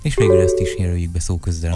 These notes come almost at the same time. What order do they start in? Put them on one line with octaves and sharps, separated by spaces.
G4 A4 F#4 C#5